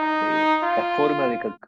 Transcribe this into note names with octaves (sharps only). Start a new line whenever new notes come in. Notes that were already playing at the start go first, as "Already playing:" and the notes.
Already playing: D#4
F4